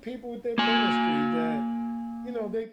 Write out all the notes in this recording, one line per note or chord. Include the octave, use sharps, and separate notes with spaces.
A#3 G#5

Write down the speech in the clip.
people within ministry, that, you know, they